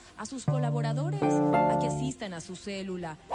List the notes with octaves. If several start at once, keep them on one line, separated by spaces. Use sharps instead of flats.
D3
D3 F3 D4 G5
D2 F5 A5